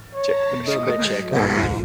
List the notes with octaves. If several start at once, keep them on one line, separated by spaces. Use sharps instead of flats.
C#5
D#5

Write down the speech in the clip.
blbeček. Blbeček.